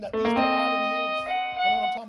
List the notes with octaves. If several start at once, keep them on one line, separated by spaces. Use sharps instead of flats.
A3
A#3
C4 D#5
F#5
F#5